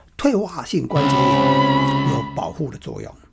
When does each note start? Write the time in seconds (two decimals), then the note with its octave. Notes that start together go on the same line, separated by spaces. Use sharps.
0.96 C#2 C3 C4 C#4 B5